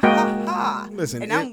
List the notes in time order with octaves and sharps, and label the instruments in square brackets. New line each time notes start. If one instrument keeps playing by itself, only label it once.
[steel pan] G#3 A#3 F#4 A#4 D#5 G5